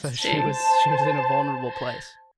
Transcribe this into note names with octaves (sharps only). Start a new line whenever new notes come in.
C5 A5